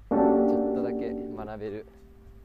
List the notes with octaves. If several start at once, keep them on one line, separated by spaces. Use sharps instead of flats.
A#3 C#4 D4 F#4 G4 A4